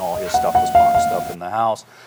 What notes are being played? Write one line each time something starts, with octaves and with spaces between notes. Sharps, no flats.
D#5
F#5
F#5
F5
F5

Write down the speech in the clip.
all his stuff was boxed up in the house.